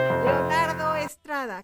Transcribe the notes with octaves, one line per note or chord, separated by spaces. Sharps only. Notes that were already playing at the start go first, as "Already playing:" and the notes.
Already playing: C3 C5
F2
F2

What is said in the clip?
Leonardo Estrada.